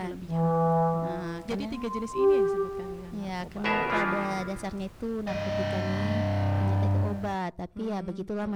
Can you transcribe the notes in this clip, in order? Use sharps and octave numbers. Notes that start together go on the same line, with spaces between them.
E3
C6
G4
A1 B2 B3 G#4 A#4 E5
E3 F3 A#3 D4 E4 F4
G2 D#5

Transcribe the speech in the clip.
berlebihan. Ah, Jadi karena- tiga jenis ini yang disebutkan dengan Ya, narkoba. karena pada dasarnya itu narkotika nih ternyata itu obat, tapi ya Hmm, begitulah hmm.